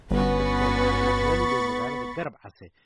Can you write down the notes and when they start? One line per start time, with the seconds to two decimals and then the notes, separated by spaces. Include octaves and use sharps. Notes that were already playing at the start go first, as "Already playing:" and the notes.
0.11 G1 B3 C#4 F#4 B4 B5 C#6 A6